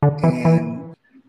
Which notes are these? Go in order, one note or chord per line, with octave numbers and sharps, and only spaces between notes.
D3
E3
E3